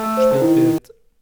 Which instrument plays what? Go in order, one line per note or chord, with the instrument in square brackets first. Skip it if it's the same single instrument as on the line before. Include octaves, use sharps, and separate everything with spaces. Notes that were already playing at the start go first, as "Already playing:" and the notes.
Already playing: [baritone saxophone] A3
[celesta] C5
[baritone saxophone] D3
[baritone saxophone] D#3 [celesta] E4